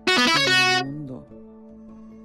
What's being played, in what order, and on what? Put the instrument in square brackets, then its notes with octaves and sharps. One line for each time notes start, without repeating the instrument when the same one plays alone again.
[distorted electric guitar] F#4
B3
E4
C#5
F#4